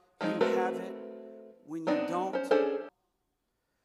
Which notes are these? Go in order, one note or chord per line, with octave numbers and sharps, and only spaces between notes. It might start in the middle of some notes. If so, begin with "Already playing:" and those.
F3 G#3 C4 D#4
A3 C4 F#4 A#4 B4
B3 C4 D4 D#4
C#4 C5
C#4 D4 G#4 A4 C5